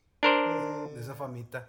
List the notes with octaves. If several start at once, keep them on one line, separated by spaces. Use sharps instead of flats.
D4 A#4 C5 D5